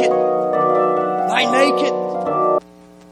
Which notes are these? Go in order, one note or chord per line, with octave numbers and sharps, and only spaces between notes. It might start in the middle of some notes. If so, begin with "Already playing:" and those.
Already playing: D#3 F#3 B3 F5
C#5 D#5
D#3 F#3 B3 D4 D5 E5
F5
D5 E5
E5 F#5
F5 G5
D#3 F#3 B3 D4 C5 D5
F5
D#3 F#3 B3 D4 D5 E5